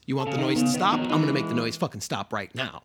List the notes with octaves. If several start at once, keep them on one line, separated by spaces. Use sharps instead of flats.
A4
C#3
D#3 D#4
C#3 B3
D#3 B3
D#3 F#3 D#4
F#3
E3 G#3 D#4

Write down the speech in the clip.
You want the noise to stop? I'm gonna make the noise fucking stop right now.